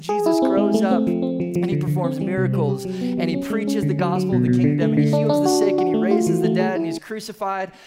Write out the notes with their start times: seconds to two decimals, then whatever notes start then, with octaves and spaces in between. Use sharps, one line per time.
0.09 G#4
0.26 E4
0.42 C4
0.57 G#3
0.74 A3
0.91 C4
1.07 F3
1.22 C4
1.40 F3
1.56 F3
1.72 D3
1.87 D3
2.04 C4
2.21 G3
2.37 C3
2.53 G3
2.69 G4
2.85 F#3
3.01 B3
3.18 F#3
3.34 C#4
3.50 G#3
3.67 C#4
3.83 D3
3.99 F#3
4.16 F#3
4.32 B2
4.48 B2
4.64 D3
4.81 A3
4.97 D3
5.13 D4
5.29 D4
5.45 F#4
5.61 F#4
5.78 F#4
5.94 A3
6.11 F4
6.27 E3
6.44 A3
6.59 G#4
6.75 E4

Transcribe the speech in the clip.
Jesus grows up and he performs miracles and he preaches the gospel of the kingdom and he heals the sick and he raises the dead and he's crucified